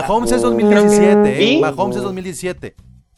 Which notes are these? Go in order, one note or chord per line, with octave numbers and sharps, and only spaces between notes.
A#2
G#3
C#3
B2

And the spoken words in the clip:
Mahomes es 2017, ¿eh? ¿Y? Mahomes es 2017.